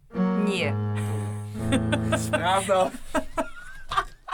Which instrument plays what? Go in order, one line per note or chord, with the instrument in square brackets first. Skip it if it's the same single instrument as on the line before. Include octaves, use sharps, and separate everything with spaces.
[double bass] F#3 A#3
G#2
E2 A2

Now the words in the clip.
Nie. Dobre. Správno.